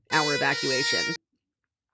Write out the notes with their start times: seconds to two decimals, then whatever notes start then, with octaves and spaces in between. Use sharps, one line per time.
0.11 B4
0.51 A#4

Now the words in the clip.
our evacuation.